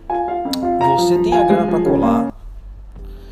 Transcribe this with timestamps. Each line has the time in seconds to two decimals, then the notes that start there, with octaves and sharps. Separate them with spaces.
0.10 F4 G#5
0.28 F4 F5
0.45 F2
0.63 F4
0.80 F4 A#5
0.98 F3
1.15 F3
1.32 F4 G#5
1.50 G#3
1.68 F3
1.86 C#3
2.02 A#3